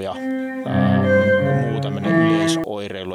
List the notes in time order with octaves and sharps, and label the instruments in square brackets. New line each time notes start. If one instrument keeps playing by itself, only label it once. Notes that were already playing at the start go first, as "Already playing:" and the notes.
[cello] C4
G2 C3
C5
C#3
E3